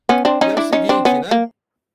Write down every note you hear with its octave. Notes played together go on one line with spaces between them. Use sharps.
B3 C#4
C4 D4
C#4 D#4
D4 E4
C#4 D#4
C4 D4
B3 C#4
A#3